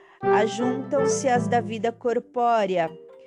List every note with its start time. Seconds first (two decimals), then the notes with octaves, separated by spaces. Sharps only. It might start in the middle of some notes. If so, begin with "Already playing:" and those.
0.23 B2 G3 C4 G4
0.60 B2 G3 C4 A4
0.97 A2 E3 G3 A4
1.35 A2 E3 G3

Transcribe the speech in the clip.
ajuntam-se às da vida corpórea,